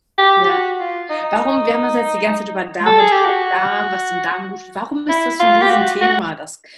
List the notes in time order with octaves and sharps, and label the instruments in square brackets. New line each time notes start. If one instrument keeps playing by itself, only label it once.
[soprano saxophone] G4
G4
F#4
F4
D#4
A4
G#4
G4
F#4
E4
F4
G4
F#4
F#4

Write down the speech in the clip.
Ja. Warum, wir haben uns jetzt die ganze Zeit über Darm unterhalten, Darm, was dem Darm gut tut. Warum ist das so ein Riesenthema, das